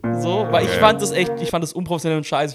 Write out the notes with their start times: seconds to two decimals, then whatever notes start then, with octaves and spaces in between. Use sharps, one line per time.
0.03 A#2 F3
0.42 A#3 D#4 F#4
0.82 F#2 C#3
1.20 D#3 A#3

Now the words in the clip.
So, weil ich Ja. fand das echt, ich fand das unprofessionell und scheiße.